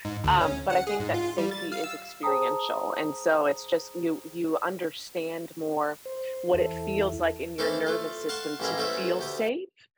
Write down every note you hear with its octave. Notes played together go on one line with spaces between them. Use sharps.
G#2
D2
C#4
F#5
G#4
G#2
F4
G3
A6
F5
E6
G#4 C5 G5 A5 A#5 D#6
C5
E2 E4 A4
E3 A3 C4 D4 C5 F5
A3 F4
F5 F#5 A5 C6 C#6
A1 G3 E4 G#4 A#4 D#5
A3 B3 C#4 C5 E5
D2 G4 D#6